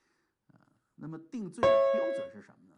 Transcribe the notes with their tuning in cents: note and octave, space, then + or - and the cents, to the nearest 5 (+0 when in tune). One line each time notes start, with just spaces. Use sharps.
C#5 -25 E5 +0